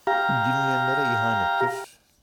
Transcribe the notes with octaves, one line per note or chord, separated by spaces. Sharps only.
G4 F5 A#5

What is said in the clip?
dinleyenlere ihanettir.